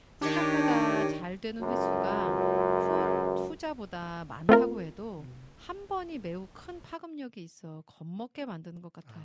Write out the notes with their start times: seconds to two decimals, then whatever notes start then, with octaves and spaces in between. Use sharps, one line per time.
0.21 D#3 D4 G4 C#5
1.61 C#2 F#2
4.49 A3 C4 F4 A#4